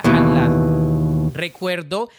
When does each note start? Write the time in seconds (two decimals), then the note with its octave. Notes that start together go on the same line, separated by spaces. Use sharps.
0.04 D#2 B2 E3